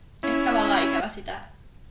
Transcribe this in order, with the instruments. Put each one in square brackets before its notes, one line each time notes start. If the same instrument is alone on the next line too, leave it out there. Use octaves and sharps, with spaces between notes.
[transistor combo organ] C#4 E4